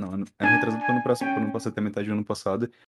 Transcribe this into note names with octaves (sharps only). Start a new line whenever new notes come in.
D4 G#5
G#5
C#4 G5